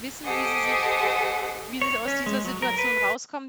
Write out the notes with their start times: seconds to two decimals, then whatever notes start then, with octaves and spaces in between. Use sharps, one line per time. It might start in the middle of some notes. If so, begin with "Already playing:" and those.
0.24 G4 A4 C5 D#5 F#5 G#5
1.82 C#5
2.07 C#4
2.26 G#3
2.45 F#3
2.62 A#4
2.78 B4